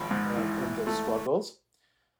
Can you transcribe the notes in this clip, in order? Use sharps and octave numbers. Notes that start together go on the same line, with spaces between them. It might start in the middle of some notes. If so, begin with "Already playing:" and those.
Already playing: G#1 F3 B5
G#2
E3
E3
A3